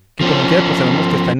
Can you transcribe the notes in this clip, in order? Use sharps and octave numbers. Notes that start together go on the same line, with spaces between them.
F3 C4 C#4